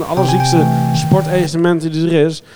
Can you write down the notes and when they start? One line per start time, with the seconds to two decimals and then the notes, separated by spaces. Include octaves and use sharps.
0.17 C3 G5
0.29 G#5
0.40 G5
0.56 E3 A3
0.95 D#3